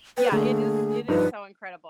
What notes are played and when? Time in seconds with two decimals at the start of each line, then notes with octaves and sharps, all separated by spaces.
0.18 B4 G5
0.32 D3 A3 A#3 G#4
1.08 G2 F3 D#4 B4